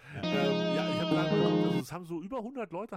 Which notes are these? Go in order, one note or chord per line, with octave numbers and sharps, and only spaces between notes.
F3 D#4
G#3
F3
D#3
G#3
F3